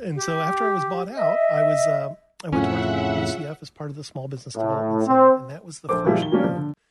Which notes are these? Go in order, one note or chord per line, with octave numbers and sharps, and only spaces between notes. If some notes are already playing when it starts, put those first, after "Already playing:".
G4
D#5 E5
F2 A2 C#3 C#4 F4 E5 F#5
A2
C4
A#1 A4 C5 D6
A#2 F3 G3 G#3 E4 G#4
D#3 G7
F#3 G3 A#3 C#4 D4
F3
D3